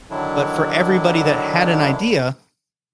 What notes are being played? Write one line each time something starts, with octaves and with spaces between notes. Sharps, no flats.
D3 D#3 F#3 D4 E4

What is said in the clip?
But for everybody that had an idea,